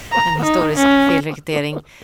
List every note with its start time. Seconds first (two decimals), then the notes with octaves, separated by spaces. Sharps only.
0.12 A#5
0.43 D#4
0.75 C#4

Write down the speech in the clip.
en historisk felrekrytering.